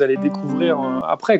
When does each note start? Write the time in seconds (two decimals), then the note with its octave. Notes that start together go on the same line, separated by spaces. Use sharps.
0.15 G3
0.49 C4
0.82 F4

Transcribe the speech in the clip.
allez découvrir après.